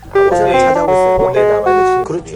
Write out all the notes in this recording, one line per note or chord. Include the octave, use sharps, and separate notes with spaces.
G4
F3
C4
D4
F#3
F#3
G#3
F#4